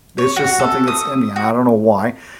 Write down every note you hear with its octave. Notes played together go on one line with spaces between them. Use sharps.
C#5
F#4
A4
D#6
F#4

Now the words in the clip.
It's just something that's in me, and I don't know why.